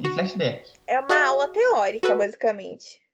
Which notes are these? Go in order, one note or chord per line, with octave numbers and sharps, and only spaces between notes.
F#4
F#4 G#4 D#5 F5
F#4 A4 B4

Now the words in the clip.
e flashback. É uma aula teórica, basicamente.